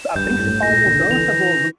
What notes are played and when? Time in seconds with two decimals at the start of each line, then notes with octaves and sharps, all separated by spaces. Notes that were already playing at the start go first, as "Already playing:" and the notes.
Already playing: E7
0.15 G2 G6
0.39 A2
0.63 A#2 A#6
0.86 D3
1.10 E3 F7